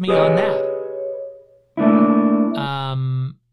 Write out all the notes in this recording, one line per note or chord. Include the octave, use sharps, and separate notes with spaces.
G4 G#4 B4 C#5 D#5
A3 A#3 D4 E4